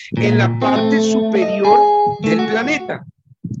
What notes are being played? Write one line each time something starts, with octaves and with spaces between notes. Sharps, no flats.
A#2
C4
A3
D#5
G#4
A3
F#4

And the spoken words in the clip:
en la parte superior del planeta.